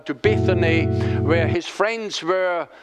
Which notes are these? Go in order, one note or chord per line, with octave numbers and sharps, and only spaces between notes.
F#2 A#2 A3 E4 F#4